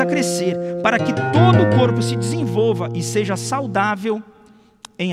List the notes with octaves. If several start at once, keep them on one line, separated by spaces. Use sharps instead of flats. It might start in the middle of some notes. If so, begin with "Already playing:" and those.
Already playing: F3
D#3
C3
A#2
G#2
A#2